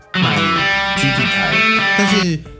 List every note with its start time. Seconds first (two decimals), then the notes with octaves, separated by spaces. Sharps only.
0.15 F#3
0.23 E3
0.30 D3
0.37 E3
0.56 G3
0.97 G3
1.19 A3
1.25 G3
1.52 A3
1.80 G3
2.07 F#3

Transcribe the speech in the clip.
买基地台，但是